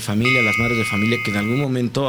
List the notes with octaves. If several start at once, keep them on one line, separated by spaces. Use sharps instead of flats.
D#6 C7 C#7 D#7 E7 F#7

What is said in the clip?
familia, a las madres de familia que en algún momento